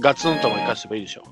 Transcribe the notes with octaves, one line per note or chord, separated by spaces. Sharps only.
C#3 F#3 A#3 D#4 G#5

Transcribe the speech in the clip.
ガツンとも生かせばいいでしょ。